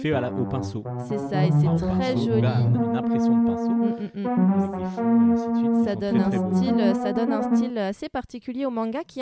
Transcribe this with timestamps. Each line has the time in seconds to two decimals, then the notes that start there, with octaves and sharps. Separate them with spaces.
0.12 G2
0.85 B2
1.09 C#3
1.34 D3
1.43 E3
1.49 D3
1.65 E3
1.82 F#3
2.06 A#2
2.30 A#2
2.54 B2
2.63 A#2
2.71 B2
2.75 B3
2.78 A#3
3.03 A#3
4.24 B3
4.37 F#3
4.48 G3
4.73 F#3
4.97 A#3
6.11 A#3
6.18 G3
6.34 F#3
6.50 F#3
6.66 A#3
6.81 A#3
6.90 B3
7.15 B3
7.27 C#4
7.39 B3
7.51 A#3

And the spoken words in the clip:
fait à la- au pinceau. C'est ça, et c'est Enfin, très pinceau, cas, joli. un- une impression de pinceau Mm, mm, mm. avec des fonds et ainsi de suite. Ça donne, très, un très style, ça donne un style assez particulier au manga qui